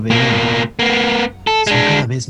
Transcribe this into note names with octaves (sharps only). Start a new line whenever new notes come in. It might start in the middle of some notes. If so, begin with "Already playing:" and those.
B2 A#3
A#3 B3
A4
G#3 D4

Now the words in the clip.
veo son cada vez